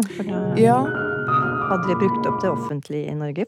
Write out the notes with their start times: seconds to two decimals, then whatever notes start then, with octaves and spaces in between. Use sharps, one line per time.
0.10 F3
0.27 G#3
0.44 B2
0.60 B2
0.77 G#3
0.85 F#6
0.94 G#3 F6
1.11 B2
1.28 B2 D#6
1.42 G#3 F6
1.52 D#6
1.61 G#3 D6
1.79 A#2
1.84 B5
1.96 A#2
2.06 B5
2.12 G#3
2.21 B5
2.29 G#3 D6
2.46 A#2 B5